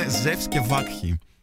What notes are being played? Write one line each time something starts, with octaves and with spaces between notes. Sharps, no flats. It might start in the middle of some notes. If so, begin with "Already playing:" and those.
Already playing: C#3 G#3 C4 D#4
F5
F#5
F#5
F5